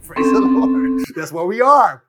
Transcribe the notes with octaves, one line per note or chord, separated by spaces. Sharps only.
C4 C#4 A4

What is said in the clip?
Praise the Lord. That's where we are.